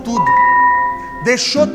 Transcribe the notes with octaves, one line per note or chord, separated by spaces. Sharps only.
B5
A#6
B6